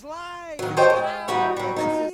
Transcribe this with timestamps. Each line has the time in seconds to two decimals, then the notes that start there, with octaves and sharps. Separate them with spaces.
0.59 D#3 F#3
0.77 G4 A4 C5 C#5 D#5 G5
0.90 G#3
1.28 E3 G3 D#4 F#4 G4 C#5
1.57 F#3 G3
1.76 D2 G2 D#4